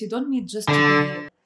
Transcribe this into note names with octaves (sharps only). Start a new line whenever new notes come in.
D3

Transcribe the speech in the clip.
You don't need just to be